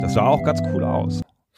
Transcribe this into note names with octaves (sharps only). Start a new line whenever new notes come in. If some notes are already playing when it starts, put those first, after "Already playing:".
Already playing: C3 G3 C4 F5
G2 E3 B3 E5
C5